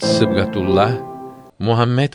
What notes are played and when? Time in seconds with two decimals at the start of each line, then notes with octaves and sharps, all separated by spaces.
0.02 A2 E3 C5
0.64 C3 G4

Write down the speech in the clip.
Sıbgatullah, Muhammed